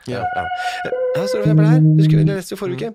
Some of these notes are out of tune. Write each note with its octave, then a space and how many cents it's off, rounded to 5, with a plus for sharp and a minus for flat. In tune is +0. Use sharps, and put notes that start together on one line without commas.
F#5 -35
B4 +45
D#3 +0